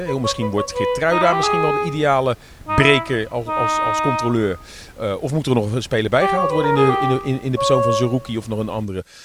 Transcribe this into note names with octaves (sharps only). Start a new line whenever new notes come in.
B4
C#5
B4
C#5
B4
D#4
E4
G4
G#4
D#4
E4
D#4
G4
C#5
B4
A#4
G#4
G4
C#5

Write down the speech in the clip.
Heel misschien wordt Geertruida misschien wel de ideale breker als, als, als controleur. of moet er nog een speler bijgehaald worden in de, in de, in, de persoon van Zerouki of nog een andere.